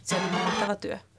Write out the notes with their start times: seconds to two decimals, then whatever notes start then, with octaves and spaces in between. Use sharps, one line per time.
0.11 F#3
0.32 G3
0.46 G#3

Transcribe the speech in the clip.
Se on ihan mahtava työ.